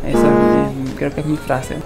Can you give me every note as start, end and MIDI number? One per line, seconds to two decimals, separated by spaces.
0.14 0.60 46
0.14 0.69 56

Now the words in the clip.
Eso creo que es mi frase.